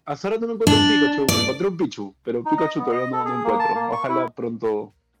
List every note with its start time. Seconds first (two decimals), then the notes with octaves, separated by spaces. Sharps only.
0.67 D4
1.28 D5
2.45 D#4
2.58 D#5
2.78 B3
2.92 D#5
3.12 A4
3.25 G#4
3.44 A#3
3.59 A5
3.75 A#3
3.92 C#6
4.09 E4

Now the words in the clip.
Hasta ahora no me encuentro un Pikachu. Me encontré un Pichu, pero Pikachu todavía no, no encuentro. Ojalá pronto